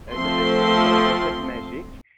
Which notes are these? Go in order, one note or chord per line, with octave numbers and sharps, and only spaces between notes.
F3 A3 C4 C6